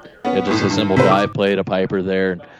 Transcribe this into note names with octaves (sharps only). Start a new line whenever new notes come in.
B3 C#4
G1 A2
G2 D#3
C3 A3 B4 C5
D#4 D6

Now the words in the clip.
Yeah, just a simple dive play to Piper there,